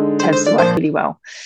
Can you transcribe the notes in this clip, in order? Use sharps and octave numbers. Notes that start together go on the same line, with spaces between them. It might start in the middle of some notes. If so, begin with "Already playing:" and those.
Already playing: D3 G#3 D#4
C5
C5
D5
A#2 F3 C5